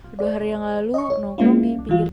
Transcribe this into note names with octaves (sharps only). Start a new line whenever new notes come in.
C5 D5
D#5 C#6
C#5
G#3 A#3 C#4 E4 F4
E3 F#3 F4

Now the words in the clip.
dua hari yang lalu nongkrong di pinggir